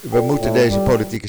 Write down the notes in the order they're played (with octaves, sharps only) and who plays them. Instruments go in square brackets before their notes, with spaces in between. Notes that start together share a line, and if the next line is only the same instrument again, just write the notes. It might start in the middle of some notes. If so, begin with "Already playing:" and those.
[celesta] F4 A4 D5 G5
[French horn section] A2
G3